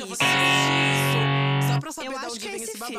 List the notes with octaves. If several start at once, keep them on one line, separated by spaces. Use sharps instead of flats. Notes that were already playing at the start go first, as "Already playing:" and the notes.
C#3 F#4